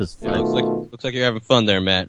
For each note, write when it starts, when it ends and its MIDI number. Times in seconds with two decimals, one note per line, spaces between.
0.24 0.81 47
0.24 0.81 51
0.24 0.81 57
0.24 0.81 65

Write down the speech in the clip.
It's Yeah, looks like looks like you're having fun there, Matt.